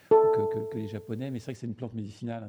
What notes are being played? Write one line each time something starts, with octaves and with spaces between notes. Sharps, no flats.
A4